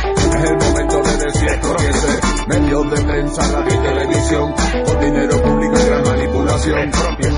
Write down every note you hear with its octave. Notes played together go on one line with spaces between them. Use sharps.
G4
E4
G4
E4
G4
D4
E4
D4
E4
E4
E4
G4
G4
E4
B3
D4
B3
B3
A3
B3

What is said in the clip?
Es el momento de decir expropiese. Medios de prensa, radio y televisión. Con dinero público y gran manipulación. Expropiese.